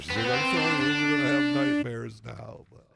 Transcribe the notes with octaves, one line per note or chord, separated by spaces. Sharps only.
B3
C4
B3
C4
D4
D4